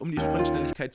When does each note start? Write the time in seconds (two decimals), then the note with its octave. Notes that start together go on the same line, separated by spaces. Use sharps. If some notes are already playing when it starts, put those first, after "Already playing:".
0.17 D#2 D#3 C#4
0.39 F4